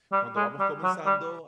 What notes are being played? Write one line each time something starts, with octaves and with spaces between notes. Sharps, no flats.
G3
G#3
G3
F#3
G3